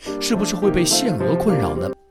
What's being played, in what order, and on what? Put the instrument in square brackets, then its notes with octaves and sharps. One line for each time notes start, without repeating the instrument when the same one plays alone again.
[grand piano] G3 A#3 D4
F3 A3 D4
C3 D#3 A#3 D#4 G4
D#3 A3 C4 F4
C3 F3 C4
C3 G3 A#3 D4 F4
G3 C4 G4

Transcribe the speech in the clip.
是不是会被限额困扰呢？